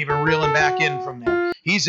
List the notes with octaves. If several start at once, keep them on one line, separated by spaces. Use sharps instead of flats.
A4
A#4
A4
F#4
F4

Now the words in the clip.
even reel him back in from there. He's